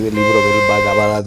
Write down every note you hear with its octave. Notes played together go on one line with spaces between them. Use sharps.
C5